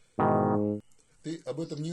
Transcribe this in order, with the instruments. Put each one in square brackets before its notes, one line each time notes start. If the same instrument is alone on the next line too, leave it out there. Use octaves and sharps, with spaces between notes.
[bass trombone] G#2 [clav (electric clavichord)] B2 D#3 E3